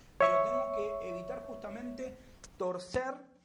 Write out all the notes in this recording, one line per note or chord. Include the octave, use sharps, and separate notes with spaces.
C#5 E5 C#6